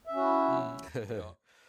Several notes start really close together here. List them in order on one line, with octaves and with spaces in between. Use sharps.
E5 C#4 F#4 E4